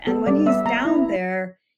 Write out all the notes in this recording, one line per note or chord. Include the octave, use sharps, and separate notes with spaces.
B3 A4
G3 D5
B3 E5
B3 A#5
E4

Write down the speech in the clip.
And when he's down there,